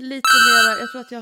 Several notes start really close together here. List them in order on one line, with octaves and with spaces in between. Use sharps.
E6 G6 F#6